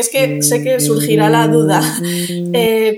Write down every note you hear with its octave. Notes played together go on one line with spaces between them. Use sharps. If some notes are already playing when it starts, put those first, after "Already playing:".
D3
D3
D#3
F3
F3